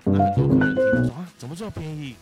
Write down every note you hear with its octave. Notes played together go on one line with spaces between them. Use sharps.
G2
F5
C#2
G#1
F#6
C5
B1